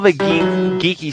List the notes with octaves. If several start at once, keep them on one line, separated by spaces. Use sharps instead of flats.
G3
E3
F#3